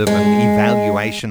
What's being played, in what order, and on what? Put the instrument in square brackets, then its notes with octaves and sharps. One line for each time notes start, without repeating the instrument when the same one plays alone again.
[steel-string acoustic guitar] G#3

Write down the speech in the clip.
of an evaluation